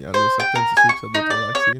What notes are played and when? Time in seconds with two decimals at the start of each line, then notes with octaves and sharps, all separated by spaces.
0.14 C5
0.40 G5
0.55 A#4
0.77 G#5
0.89 C#6
1.15 D#4
1.30 D5
1.55 C#5